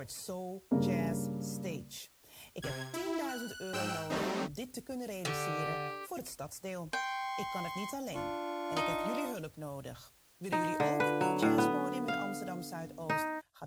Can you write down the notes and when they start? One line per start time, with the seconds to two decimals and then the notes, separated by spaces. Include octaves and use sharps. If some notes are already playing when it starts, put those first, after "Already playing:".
0.71 G2 C#3 A#3
2.62 C3 G#6
2.94 E4
3.29 F#6
3.73 G#2 G5 E6 F#6 E7
4.10 F#3 G3 A3 C4 D#4
5.25 D3 G4
6.93 G5 C6 C#6
8.14 D4 F4 C#6
8.76 D#4
10.52 D#4
10.80 D3
11.00 B4
11.21 F#3
11.42 A2
11.58 B3
12.08 F5
13.10 D#4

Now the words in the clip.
het Soul Jazz Stage. Ik heb 10.000 euro nodig om dit te kunnen realiseren voor het stadsdeel. Ik kan het niet alleen en ik heb jullie hulp nodig. Willen jullie ook een nieuw jazzpodium in Amsterdam Zuidoost? Ga